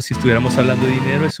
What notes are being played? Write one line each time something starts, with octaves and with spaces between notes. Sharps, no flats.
E2 C#3 E3 A3 B5
G#2 F3 G#3 B3 E4 A5
G2 D3 F#3 A#3 A#5